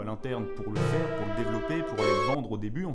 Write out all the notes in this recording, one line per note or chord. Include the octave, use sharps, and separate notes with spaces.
G4
A#2 D3 F3 E4 A#4
G4
D4 F#4 A4 C5 C#5 C#6